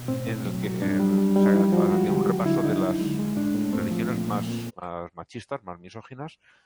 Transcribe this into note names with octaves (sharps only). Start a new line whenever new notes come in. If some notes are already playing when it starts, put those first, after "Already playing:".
Already playing: B2
A2 C4
A2
F#3
F#3
G3 D4
G3
G3
G3
D#4
F3 E4
F3 F#4
G#3 F#4
D3 G4
F#3 F#4
D3 E4
D3 D#4
D3
G#3
G#3
A2 D4
A2
A3 C4
F3
A#2
A#2
A#2